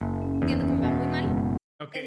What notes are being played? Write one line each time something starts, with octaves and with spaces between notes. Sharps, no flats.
F#1 A#3
C#4
C#4
E2 D#4
C#4
B2 B3
F#1 G#3